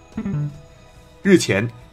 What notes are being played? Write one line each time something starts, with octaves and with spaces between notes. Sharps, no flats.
A3
G3
D3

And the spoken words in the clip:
日前，